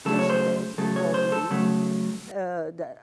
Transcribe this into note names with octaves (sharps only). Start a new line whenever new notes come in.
C#3 F#3 A3 A4
C#5
C5
C#3 F#3 A3 A4
C#5
C5
A4
C#3 F#3 A3